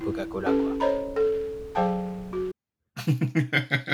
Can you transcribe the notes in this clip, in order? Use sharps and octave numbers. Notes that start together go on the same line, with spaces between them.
E4
C#4 G4 A4 B4
A4 C5 C#5 D#5 A#5 B5
A4
F#3 G#4 C5 F5 G5 A5
F#4